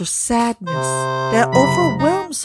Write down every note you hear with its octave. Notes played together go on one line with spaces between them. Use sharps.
C3 C5
F#1 A#5 B5
D#4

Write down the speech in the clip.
or sadness that overwhelms